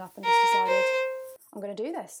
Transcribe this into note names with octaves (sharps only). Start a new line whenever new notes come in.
A#4
C5